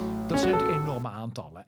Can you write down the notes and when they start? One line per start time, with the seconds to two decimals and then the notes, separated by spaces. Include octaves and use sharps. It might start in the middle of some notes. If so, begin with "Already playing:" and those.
Already playing: A1 A2 F#3
0.34 C#4
0.43 F#4
0.53 A4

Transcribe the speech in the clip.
Dat zijn natuurlijk enorme aantallen.